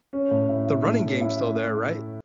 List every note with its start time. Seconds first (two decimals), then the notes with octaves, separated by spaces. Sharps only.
0.13 C#4
0.31 A2
0.49 E4
0.67 E4
0.85 A2
1.03 C#4
1.21 E4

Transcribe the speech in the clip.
the running game's still there, right?